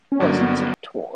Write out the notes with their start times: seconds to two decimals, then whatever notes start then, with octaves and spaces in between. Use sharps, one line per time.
0.12 C#4
0.20 G1 G2 D3 F#3 A#3 D4
0.41 B3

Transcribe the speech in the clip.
或者是解脱。